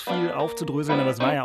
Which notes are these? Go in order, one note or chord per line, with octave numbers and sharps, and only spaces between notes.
B3 D4 F5
A#3
F3 G3 G#3 B3 E4
C4 C#4 D#4 C5 C#5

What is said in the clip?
viel aufzudröseln, aber es war ja